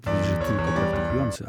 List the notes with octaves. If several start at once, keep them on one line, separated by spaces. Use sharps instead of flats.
E2 D5
E2
E2 C#5
E2
C#5
G3 D5
E2
E2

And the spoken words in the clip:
powiedzieć, że tylko praktykujące,